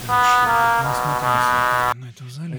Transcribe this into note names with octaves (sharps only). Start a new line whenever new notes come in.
B3
A#3
B2
B2